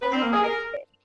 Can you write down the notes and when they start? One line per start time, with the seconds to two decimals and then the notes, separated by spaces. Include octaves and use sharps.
0.02 B4
0.12 C4
0.22 A#3
0.32 G#4
0.43 A#4